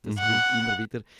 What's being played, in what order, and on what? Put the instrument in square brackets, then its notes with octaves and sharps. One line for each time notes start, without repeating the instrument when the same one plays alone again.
[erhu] F#5